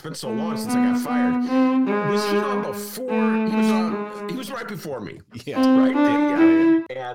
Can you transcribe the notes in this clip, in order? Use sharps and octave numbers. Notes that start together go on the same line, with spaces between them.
A3
B3
B3
C4
G#3
A3
A3
G#3
C4
D4
E4